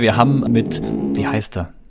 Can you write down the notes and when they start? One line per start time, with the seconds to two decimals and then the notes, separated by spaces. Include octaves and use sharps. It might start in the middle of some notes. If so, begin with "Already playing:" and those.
0.11 D#2
0.24 D2
0.39 C#2
0.52 G1
0.64 D#1
0.82 A1
0.97 C#2
1.17 C#3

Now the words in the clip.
Wir haben mit, wie heißt er?